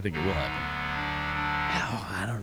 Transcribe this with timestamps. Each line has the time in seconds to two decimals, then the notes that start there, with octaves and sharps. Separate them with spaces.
0.12 D2 D3 F#3 D#4
0.53 B3
0.94 D4
1.35 D4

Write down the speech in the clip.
think it will happen. Oh, I don't